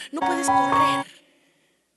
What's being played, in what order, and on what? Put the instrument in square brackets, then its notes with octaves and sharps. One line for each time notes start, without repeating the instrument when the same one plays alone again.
[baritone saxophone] C#4 [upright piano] F#5 A#5
[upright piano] G5 B5
A#5 C#6